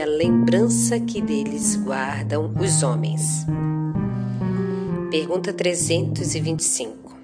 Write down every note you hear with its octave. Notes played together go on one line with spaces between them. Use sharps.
B2 A#3
A3
G#3
A2
D#3
D#3
B2 G3
F#3
F3
A2 D#3
D3
D#3